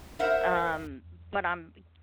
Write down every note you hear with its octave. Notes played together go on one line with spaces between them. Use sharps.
A#4 C5 E5 F#5